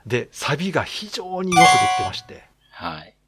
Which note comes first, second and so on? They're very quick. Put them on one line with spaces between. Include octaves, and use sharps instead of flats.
D6 F#5 C6 C#5 B5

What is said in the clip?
で、サビが非常によくできてまして、はい。